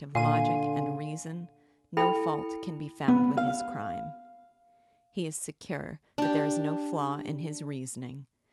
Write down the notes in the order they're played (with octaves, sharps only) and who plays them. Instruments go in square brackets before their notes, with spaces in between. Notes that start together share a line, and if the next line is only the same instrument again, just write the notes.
[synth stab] A#2 D#7 [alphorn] D3 [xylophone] F5 [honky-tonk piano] G#5 C6
[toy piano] E4 A4 G5 B5
[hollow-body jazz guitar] B3
F5
[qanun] D4 G4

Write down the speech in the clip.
of logic and reason, no fault can be found with his crime. He is secure that there is no flaw in his reasoning,